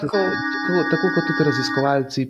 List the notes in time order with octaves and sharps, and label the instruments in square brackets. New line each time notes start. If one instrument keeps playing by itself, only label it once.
[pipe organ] C#4 D#4 D6 F#6 G#6 A#6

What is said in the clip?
tako. Tudi, tako, tako kot tudi raziskovalci,